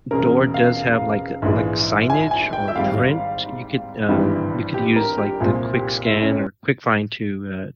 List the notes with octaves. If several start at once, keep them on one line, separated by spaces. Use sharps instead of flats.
E1 E2 C#3 A#4
F5
A#1 G#2 E3 G#3
G#5
G#5
G5
E5
G#1 G#2 G3 F5
G#1 G2 E3 G3
G4
A#4
G4
C2 A#2 F3 G#3 G#4
G4
E4
C#4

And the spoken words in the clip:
door does have like like signage or print, right. you could um you could use like the quick scan or quick find to uh,